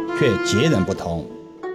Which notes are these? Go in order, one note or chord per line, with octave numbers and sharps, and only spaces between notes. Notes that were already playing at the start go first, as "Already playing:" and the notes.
F4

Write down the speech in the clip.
却截然不同。